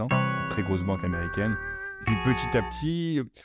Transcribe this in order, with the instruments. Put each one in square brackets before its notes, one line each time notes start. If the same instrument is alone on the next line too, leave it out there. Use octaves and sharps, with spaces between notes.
[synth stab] C3 G3 [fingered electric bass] E3 C4 [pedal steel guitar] B4 C#5
[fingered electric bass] D#1 [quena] G4
[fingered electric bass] B1 F3 [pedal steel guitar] F#4 G#4 [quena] A5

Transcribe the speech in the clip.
ans, une très grosse banque américaine. Puis petit à petit,